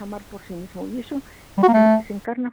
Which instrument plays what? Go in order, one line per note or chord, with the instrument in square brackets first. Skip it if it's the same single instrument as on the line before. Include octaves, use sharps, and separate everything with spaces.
[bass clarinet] G3
F#4
A#3
A3